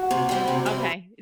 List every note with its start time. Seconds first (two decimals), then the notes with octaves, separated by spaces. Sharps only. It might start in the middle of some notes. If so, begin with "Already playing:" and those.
Already playing: F#4
0.11 C3
0.29 G3 C4 E4
0.48 C3
0.66 G3 C4 E4